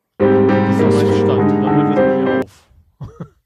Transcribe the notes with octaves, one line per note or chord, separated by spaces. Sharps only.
G#2 G3 C4 G4
G#2 G3 C4 G4
G#2 G3 A#3
G#2 G3 A#3
D3 G#3 D#4
D3 G#3 D#4
G3 C4 G4 C5
G3 C4 G4 C5